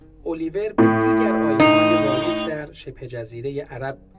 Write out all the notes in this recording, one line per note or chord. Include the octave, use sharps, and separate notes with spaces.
A2
D#4